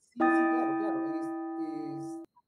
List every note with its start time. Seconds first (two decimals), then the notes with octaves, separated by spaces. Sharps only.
0.20 E4 D#5 G5 D#6 A6